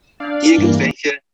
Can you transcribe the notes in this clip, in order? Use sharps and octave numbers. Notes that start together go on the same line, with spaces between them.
D4 D5 F5
G2 E3 A#3
G#2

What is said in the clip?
irgendwelche